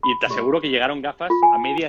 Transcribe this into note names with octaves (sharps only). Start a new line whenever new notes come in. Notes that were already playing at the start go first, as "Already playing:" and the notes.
B5
G4
F4
G#5